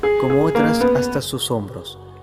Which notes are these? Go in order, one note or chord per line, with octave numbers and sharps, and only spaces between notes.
G#4
G#4
A#3
B3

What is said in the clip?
como otras hasta sus hombros.